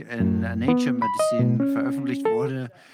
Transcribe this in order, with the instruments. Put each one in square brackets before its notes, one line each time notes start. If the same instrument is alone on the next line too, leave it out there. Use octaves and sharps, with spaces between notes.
[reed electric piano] F#2
B3
B5
D#5
B2
C#4
A4